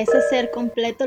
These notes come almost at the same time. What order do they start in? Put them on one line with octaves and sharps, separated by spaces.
A#4 D#5 D5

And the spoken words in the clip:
ese ser completo